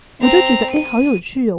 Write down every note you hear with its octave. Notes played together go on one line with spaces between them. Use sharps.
C4 A#5
D#7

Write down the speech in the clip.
我就觉得哎、欸，好有趣哦！